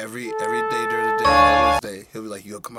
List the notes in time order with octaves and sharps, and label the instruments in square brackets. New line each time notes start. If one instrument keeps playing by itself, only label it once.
[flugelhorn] A4
[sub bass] D2 [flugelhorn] D4 [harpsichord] C#5 [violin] F5 G#5